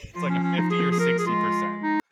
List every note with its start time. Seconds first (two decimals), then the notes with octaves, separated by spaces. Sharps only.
0.15 F3 F4
0.29 C#4
0.43 C#4
0.57 D#4
0.70 G#4
0.91 G#4
0.99 A#4
1.19 G#4
1.26 G#3 F4
1.83 D#4